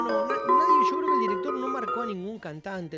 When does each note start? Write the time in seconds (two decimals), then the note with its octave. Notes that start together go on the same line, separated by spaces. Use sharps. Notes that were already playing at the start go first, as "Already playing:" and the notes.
Already playing: E4 D6
0.09 C#5
0.30 A4
0.49 F#4
0.69 F#4
0.88 F#4
1.08 F#4
1.28 C5
1.48 A4
1.67 A4
1.88 B4 D#6